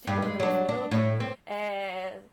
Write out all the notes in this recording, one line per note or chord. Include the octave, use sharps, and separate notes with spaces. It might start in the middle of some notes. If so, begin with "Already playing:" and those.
G2
G#3
F#3 D4
D4
A2
C4